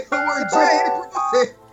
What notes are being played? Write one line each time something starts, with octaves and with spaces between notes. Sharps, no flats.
D5 G5 F6 F#6 C7
G4 B4 C#5 F#5 G5 A5
G5 G#5 C#6 D#6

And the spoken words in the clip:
que eu mordia pode- ele por você.